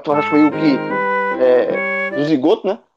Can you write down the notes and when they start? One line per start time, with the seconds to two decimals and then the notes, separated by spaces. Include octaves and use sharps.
0.10 G#2 A4
0.50 D#3 G#3 C4 F4 A#4
0.90 G3 B4
1.31 C4 E4
1.70 G3 C#5
2.11 E4 D5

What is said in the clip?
foi que é, do zigoto, né?